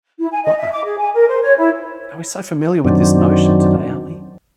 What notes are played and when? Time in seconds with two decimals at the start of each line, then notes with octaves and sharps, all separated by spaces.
0.18 E4
0.31 G#5
0.43 D#5
0.57 E5
0.72 D6
0.84 G#4
0.98 G#5
1.14 A#4
1.27 C5
1.41 C#5
1.57 E4
2.85 F#2 D#3 F#3 C4 D4